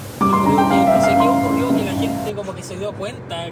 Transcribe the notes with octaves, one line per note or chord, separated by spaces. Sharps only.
G3 D6
C6
D3 A#5
G5
A1 F5
E5
G2
F5
A1 C6
A1
G2
A1